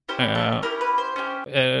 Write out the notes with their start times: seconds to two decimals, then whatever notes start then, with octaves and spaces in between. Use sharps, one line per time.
0.08 C#4 E4 G4 C5
0.35 A4
0.62 C#4 E4 G4 A#4
0.81 B4
0.98 C5
1.16 C#4 E4 G4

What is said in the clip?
Eh, eh,